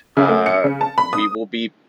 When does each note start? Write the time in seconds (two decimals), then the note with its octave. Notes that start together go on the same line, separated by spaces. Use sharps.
0.17 C#3
0.29 A3
0.46 C#7
0.64 C#3
0.81 A5
0.98 B5
1.13 D#6